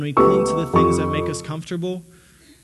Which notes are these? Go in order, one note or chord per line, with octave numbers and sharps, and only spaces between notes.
C#2 A3 B3 G4 C#6 E6
F2 G4 C#6